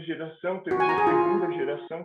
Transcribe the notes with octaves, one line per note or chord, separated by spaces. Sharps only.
F#4
G#5
A#5
G#4
F4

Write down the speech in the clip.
geração, temos a segunda geração